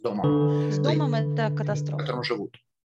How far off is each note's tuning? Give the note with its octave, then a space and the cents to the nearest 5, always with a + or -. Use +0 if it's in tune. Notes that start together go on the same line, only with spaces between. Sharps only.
D3 +0 B4 +0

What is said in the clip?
домом. С домом это катастрофа. В котором живут.